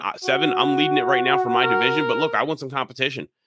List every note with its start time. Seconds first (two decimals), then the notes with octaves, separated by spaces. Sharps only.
0.24 F#4
1.63 A#4